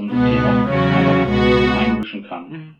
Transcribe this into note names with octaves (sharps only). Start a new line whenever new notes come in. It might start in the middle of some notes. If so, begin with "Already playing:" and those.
C#2 B2 G#3 B3
E2 C#3 F#3 C#4 F#4
C#2 B2 G#3 B3 F#4